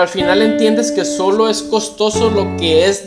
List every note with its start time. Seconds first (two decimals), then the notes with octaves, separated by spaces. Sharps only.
0.20 D4
2.13 F#2 A4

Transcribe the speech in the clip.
al final entiendes que solo es costoso lo que es